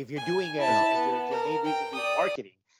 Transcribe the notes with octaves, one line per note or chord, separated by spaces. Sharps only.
G#5
E4 A5
B3
A#4
G5
D5 D#6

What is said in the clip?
if you're doing it as, Yeah. as your your main reason being marketing,